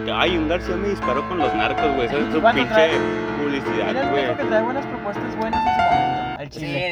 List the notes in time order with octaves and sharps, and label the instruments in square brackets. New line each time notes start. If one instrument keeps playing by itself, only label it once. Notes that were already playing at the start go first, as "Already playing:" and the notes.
Already playing: [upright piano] A1 A2 A3
A1
A2 A3
[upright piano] A1 [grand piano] C6
[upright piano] A2 A3 [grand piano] F#5
[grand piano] F#5
[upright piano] A1 [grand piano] F5
[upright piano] A2 A3
C2
A#2 F3 A3 D#4
C2
A#2 F3 A3 D#4
[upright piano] C2 [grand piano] F5
[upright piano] A#2 F3 A3 D#4
C2
A#2 F3 A3 D#4
[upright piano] C#2 [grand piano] A5
[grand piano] F#5
F5
[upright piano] C3 D#3 A#3 F4 [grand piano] F#5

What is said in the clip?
Ay, un García me disparó con los narcos, güey. Esa es su pinche trae- publicidad, Era el güey. único que trae buenas propuestas buenas en su momento, al Sí, Chile.